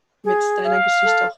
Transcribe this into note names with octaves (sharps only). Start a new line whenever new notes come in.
G#4
F5
A4